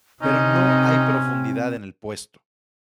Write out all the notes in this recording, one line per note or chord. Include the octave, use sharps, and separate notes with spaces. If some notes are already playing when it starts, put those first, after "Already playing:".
C3 C4 C#4 D#4